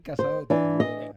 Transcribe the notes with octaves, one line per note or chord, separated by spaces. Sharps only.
C5
E3 D4
D#5